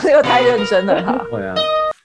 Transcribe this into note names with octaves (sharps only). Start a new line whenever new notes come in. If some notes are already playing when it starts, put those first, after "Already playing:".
B2 A#3 B4
A#4
D#5